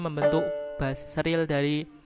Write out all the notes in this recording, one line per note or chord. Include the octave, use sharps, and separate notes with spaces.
D4 A4 D5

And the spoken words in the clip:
membentuk basis real dari